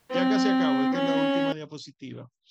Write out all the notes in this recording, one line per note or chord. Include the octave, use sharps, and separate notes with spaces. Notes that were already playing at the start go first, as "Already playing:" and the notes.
C4
C#4